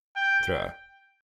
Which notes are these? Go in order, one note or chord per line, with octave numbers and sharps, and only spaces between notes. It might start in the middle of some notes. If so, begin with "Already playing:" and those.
G5